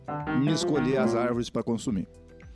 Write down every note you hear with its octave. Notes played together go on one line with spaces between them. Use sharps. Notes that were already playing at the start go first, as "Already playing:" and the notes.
D3
D#3
E3
F3
D#3
C3
A2
A#2